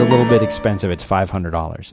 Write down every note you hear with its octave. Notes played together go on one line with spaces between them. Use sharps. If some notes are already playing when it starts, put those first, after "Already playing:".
Already playing: G2 E3 A3
A#5
D5